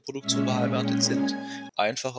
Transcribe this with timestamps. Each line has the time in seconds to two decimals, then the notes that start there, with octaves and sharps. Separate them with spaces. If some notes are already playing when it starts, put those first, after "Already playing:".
0.19 A#2 G#3 C#4 E5 E6
0.80 G5 G6
1.10 G#5 G#6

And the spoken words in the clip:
Produktion beheimatet sind, einfacher